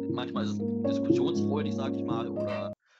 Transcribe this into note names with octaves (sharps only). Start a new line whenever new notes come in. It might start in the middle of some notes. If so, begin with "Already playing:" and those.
Already playing: G#2 A#3 C#4 A#4
F3
G#2
A#3
C#4 C#5
F3
G#2
A#3
C#4
F3
G#2 D#5